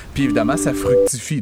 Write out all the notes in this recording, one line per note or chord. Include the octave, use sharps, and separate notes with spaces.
D4
G4
B4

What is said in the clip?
Puis, évidemment, ça fructifie.